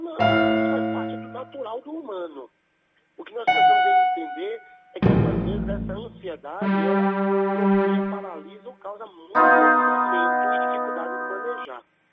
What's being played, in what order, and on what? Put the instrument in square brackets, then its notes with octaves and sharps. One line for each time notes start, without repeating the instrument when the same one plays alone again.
[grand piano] A2 E5 F5
[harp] F#5
[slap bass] A1 A2 F3 G3
[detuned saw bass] G3
[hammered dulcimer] B3 D#4 F4